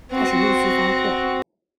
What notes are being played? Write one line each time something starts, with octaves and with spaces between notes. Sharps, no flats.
C4 F#4